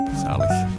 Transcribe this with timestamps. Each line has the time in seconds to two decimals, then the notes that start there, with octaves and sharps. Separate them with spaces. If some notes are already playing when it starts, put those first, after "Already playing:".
Already playing: C#4 G5
0.13 D3
0.32 G2
0.40 E5
0.50 F#3 F#5